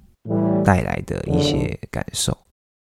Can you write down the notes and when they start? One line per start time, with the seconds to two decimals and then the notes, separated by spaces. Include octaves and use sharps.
0.25 A2 E3 G3
1.27 F#1 E2 D3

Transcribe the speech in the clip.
带来的一些感受。